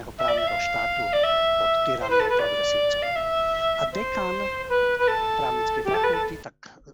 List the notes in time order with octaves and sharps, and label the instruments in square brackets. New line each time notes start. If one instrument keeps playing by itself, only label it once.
[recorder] E5
D5
E5
F5
D5
E5
C5
B4
A4
B4
D5
F5
E5
C5
B4
B4
A4
G4
A4
B4
A4